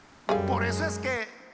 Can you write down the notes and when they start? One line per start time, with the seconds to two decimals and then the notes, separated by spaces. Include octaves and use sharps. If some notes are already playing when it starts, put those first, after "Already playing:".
0.29 F#2 D3 G3 G#4 F5
0.67 G#3